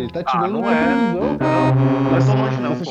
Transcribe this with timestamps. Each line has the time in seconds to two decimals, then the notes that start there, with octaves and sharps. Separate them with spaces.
0.55 A#3
1.18 D2
1.41 C3 D#4
1.72 C#3
2.50 B2